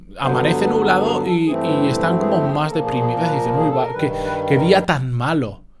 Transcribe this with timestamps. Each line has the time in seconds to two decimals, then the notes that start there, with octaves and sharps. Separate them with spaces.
0.23 G2 D3 F#3 B3 C5
0.43 C5
0.64 B4
0.85 G4
1.05 G#4
1.26 A4
1.46 G2 E3 A3 C4 G#4
1.67 G4
2.08 F#4
2.20 G#4
2.29 G4
2.42 G4
2.50 G#4
2.66 A#4
2.70 A#2 F3 A#3 A4
2.86 G#4
3.01 G#4
3.16 A#4
3.24 B4
3.30 A#4
3.57 G#4
3.69 A4
3.82 A#4
3.94 G2 D#3 G3 B4
4.24 B4
4.55 A#4